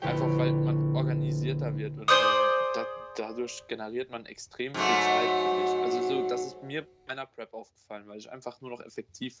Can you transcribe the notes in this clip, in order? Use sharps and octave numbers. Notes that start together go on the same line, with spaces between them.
A#1 D3 E4 B4 C#5 G5
G#4 C5 D5 D#6
G#2 F#3 A3